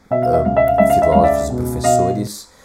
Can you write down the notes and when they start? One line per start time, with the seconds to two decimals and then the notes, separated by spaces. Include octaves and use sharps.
0.11 B2 E5
0.22 F5
0.33 E5
0.45 C#2 F5
0.57 E5
0.67 F5
0.78 C#2 E5
0.90 F5
1.02 E5
1.12 C#2 F5
1.23 D5 E5
1.50 B2
1.84 B2 D#5 F5